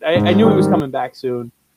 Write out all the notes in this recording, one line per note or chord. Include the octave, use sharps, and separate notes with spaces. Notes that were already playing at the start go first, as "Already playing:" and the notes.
G#2
D#3 G3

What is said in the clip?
I, I knew he was coming back soon.